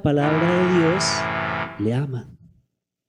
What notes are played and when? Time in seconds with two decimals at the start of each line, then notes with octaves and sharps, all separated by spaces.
0.20 F#2 A2 C3 E3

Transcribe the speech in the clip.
palabra de Dios le ama.